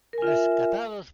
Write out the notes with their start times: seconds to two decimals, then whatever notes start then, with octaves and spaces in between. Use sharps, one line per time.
0.13 A#4
0.18 G#5
0.22 F4
0.27 E5